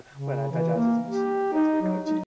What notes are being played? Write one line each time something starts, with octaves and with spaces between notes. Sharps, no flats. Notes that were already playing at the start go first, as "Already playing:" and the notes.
C#3
E3
A#3
G4
D#4
F#3
D#4